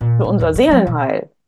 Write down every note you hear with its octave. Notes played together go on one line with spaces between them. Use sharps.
A#2
A#2
E2 E3
C#3 G3
F#3 A#3
B2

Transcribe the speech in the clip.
für unser Seelenheil.